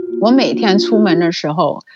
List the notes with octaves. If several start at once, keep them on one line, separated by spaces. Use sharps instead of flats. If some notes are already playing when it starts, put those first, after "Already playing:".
Already playing: F4 F#4
A#3
D4
A#3
F4
F4
E4 G4
E4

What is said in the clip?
我每天出门的时候，